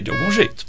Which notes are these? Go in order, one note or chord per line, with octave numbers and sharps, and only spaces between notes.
C#5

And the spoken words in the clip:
de algum jeito.